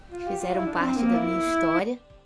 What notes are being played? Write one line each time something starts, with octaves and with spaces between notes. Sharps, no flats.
F4
G4
F4
E4
D4
C4
A#3
E4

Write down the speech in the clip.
que fizeram parte da minha história